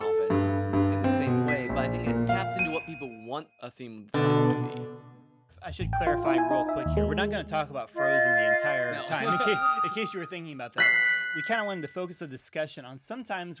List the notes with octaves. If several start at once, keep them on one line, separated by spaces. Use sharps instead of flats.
A4
G2
G2
C4
B2
B6
A#1
A#2
F5
D#7
B2 D3
A1
G5
F4
E4
G#5
D#4
E5
D#2
G#3
F4 D#5
G5 D#6 F6
F#6 B6 C7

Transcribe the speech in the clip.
off as in the same way. But I think it taps into what people want a theme of life to be. Mm-hmm. I should clarify real quick here. We're not going to talk about Frozen the entire No. time, in case, in case you were thinking about that. We kind of wanted to focus the discussion on sometimes